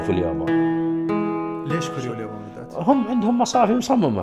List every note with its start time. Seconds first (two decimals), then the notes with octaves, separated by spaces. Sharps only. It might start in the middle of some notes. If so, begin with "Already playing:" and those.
Already playing: E3 G#3 B3
0.47 E3
1.09 G#3
1.70 B3
2.92 C#4
3.54 D#4